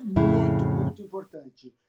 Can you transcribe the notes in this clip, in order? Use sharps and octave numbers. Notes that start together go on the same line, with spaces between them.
F2 A2 C#3 E4